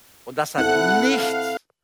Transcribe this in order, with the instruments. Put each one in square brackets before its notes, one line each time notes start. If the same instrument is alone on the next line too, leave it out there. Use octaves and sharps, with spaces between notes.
[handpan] C4 E4 A4 [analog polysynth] F#5 F#6
[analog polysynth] F5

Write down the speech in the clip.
Und das hat nichts,